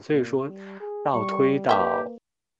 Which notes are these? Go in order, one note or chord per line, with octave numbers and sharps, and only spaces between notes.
A#2
G3
G#4
G3 C#6
D#3 A#3 G4 B4 E5 G5